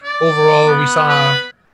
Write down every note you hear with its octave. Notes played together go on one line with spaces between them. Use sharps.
D5
B3
B4